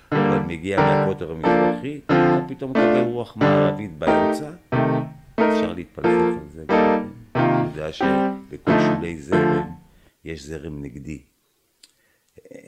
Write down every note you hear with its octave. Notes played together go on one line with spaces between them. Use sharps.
D3 G3 A#3
D3 G3 D4 G4 A#4
F3 A#3 D4 A4
D3 F3 C4 F4
A3 D4 F4
D3 G3 D4
A3 D#4 G4 A#4
C3 D#3 A3
A3 D#4 A#4
F3 A#3 F4 A4
G3 A#3 D#4 A4
C3 D#3 A#3 F4
G3 C4 G4
D3 F3 A3 D#4
D3 F3 A3